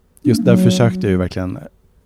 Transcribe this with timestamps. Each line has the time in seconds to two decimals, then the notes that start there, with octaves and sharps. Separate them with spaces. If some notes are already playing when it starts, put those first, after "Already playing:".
0.25 D4
0.31 A3
0.37 A#3
0.43 F#3